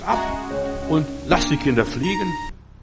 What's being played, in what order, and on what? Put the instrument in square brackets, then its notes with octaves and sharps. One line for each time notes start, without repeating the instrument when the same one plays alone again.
[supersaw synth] G#3 F#4 [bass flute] C#4 [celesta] E5 G#5 A#5
[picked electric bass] C#2 [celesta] C#5
[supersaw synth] A#3 [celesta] D4
[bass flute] D#4 [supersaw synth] A#5